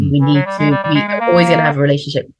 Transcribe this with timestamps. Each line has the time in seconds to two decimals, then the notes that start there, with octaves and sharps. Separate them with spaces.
0.21 E3
0.34 F#3
0.46 G3
0.59 G#3
0.70 G3
0.84 G3
0.95 G#3
1.08 G#3
1.20 A#3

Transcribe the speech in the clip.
Mm. We need to. We are always going to have a relationship.